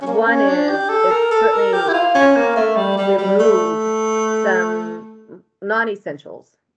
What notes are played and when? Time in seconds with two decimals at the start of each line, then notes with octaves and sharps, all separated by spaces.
0.02 C#4
0.07 A#3
0.27 C#4
0.48 D4
0.69 G4
0.89 A4
1.11 A#4
1.31 A4
1.52 A#4
1.73 G4
1.88 E4
1.93 F4
2.15 C#4
2.35 A#3
2.56 A3
2.76 G3
2.97 G3
3.18 G3
3.39 A3